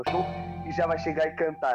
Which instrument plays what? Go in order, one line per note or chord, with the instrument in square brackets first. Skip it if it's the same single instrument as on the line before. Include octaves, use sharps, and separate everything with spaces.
[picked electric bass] F1 E3 F3 [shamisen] F4 D5 F#5 [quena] G5